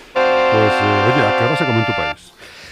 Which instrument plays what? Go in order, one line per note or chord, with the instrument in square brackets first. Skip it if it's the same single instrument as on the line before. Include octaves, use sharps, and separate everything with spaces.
[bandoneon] C4 F#4 [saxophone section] C5 [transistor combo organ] D5 F5 A5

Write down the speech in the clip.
Pues eh, oye, ¿a qué hora se come en tu país?